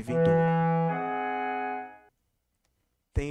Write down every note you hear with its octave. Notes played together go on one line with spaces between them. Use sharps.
E3
G#2 C4 G#4 F#5 G#5